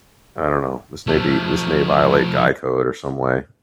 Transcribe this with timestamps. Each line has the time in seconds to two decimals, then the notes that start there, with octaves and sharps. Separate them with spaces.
1.07 F3 A3